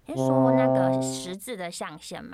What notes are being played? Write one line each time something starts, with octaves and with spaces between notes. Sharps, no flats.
C3